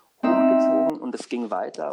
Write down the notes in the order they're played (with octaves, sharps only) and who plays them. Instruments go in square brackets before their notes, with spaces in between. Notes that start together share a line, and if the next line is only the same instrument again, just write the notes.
[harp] C4 D#4 E5